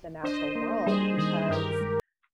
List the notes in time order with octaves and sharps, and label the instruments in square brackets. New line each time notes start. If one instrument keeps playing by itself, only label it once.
[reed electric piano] D4 [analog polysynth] C5 D#5
[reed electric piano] A#3
[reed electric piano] G3 [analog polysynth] G#4 C5
[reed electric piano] D#3 [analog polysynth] G#4 C5
[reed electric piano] G2 [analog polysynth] G4 A#4
[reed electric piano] G#3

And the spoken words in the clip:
the natural world because